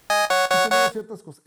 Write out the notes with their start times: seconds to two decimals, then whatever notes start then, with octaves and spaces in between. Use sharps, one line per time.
0.10 D#5 G#5
0.30 C#5 F#5
0.50 C#5 F#5
0.71 C#5 F#5